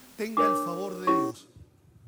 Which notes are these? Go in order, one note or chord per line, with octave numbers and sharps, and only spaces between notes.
D4 A#4 C#5 D6
C#4 E4 G4 C#5 C#6